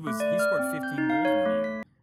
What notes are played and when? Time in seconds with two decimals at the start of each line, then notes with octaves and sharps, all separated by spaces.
0.07 A3
0.20 D5
0.39 F6
0.59 C4
0.83 G6
0.98 D#4
1.10 F5
1.25 C#5
1.45 A3
1.64 B6